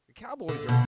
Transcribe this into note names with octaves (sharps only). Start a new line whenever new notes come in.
D3
B2